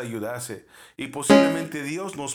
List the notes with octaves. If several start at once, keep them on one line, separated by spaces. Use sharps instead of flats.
G#3 C#4